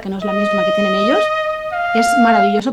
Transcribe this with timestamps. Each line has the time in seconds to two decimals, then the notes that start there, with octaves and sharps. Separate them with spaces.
0.23 D#5
1.72 F5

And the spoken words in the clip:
que no es la misma que tienen ellos, es maravilloso